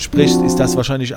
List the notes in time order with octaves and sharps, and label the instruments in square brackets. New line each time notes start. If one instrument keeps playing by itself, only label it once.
[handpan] D4
F3
F#4
C4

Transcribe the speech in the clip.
sprichst, ist das wahrscheinlich